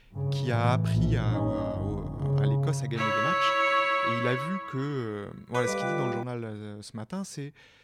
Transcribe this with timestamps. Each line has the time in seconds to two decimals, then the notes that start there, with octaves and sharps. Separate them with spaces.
0.11 G2 C#3
0.45 A2 E3
0.90 A#1
1.29 C#4 D#4
1.70 G1 F2
2.16 C#3
2.95 E4 C#5
5.55 B4 D6 F#6
5.67 G3 A4 D#5 F5 D6
5.81 F4 G5